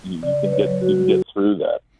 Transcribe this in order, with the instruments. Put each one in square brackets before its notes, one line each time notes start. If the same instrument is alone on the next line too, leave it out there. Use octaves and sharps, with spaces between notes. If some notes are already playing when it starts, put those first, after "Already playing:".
[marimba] C#3 D5
B4
C#5
F#3
F#4